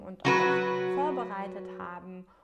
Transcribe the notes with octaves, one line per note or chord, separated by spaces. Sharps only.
F#3 F#4 B4